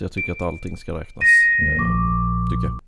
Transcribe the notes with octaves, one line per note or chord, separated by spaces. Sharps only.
D7
A#6 D#7
D#2
A#1 C#6 D6